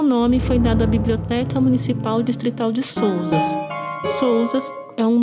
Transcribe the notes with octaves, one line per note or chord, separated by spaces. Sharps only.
C2 F2 G#2 D3 E3
A#2 C#3 E3
C#3 F3 A3
F#3 G#3 D#4
D#3 D5 G#5
F5 C6 C#6
G#4 C#5 D5